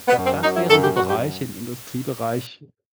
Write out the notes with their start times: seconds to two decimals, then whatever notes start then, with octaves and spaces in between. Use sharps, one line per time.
0.08 B3
0.17 F#2
0.26 C4
0.43 F#2 D#4
0.56 E4
0.69 F#2 A4
0.83 G4
0.96 F#2 F#4
1.10 G4